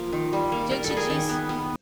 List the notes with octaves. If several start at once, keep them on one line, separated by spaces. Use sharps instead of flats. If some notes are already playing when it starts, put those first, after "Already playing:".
Already playing: F3 A#3 F4
D#3
G3
A#3
G3 A#4
A4
G3
G#4 A#4
D#3
B3
B3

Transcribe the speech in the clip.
Diante disso,